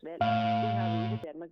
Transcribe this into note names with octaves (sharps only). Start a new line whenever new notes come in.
A2 F5